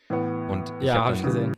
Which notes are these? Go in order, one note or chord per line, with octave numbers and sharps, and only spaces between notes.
A2 E3 B3
C#3 E3 G3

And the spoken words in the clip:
Und ich ja, habe hab ich gesehen.